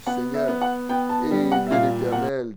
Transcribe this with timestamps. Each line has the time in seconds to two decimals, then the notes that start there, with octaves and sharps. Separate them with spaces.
0.06 B3 F#5
0.34 E5
0.48 B3
0.61 F#5
0.89 B3 G5
1.09 A5
1.31 G3
1.52 F#5
1.67 E5
1.71 A#2 F5
2.12 A#3 F#5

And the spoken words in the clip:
Seigneur et de l'Éternel